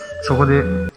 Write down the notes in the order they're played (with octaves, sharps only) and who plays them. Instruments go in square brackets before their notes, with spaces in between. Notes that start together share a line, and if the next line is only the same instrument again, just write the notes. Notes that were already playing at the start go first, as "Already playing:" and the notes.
Already playing: [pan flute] D5
[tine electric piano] E2
[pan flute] A4
[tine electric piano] E2 [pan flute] B4
[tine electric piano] E2
F#3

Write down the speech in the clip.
そこで、